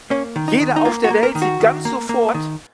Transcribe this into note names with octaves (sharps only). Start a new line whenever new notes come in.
A#3 C#4
D#3
D#4
D#3
D#4
A#3 F4
F#4
A#3
A#4
D#3
F#4
D#3
A#3
A#3
D#3